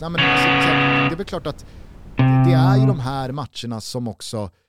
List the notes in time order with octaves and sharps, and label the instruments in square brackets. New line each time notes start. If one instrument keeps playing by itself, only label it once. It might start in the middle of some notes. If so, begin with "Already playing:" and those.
[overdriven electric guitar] C#3 B3
[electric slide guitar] C3